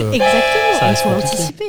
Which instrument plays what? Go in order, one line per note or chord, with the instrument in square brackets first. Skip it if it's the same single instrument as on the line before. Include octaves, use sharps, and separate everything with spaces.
[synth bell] C5 G5 [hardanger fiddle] D5 E5 [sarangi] G#5